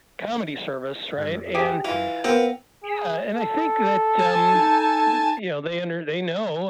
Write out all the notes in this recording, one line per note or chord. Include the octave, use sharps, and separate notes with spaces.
G4 G#4
E3 F4
B3 C4 F4 A#4
G#4
A4
G#5 A5
D#4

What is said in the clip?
comedy service, right? And yeah. yeah. and I think that um, you know they under they know.